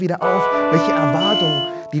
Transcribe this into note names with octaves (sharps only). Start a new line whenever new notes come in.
G#3 B4 E5 F#5 B5 D6
A3 D4
F4 F#7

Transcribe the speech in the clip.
wieder auf, welche Erwartungen die